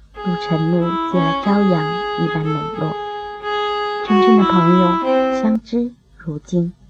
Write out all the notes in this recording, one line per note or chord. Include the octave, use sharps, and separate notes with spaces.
G#4
E4
C#4
G#4
A4
G#4
G#4
F#4
E4
C4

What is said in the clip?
如晨露接了朝阳一般磊落。真正的朋友，相知如镜，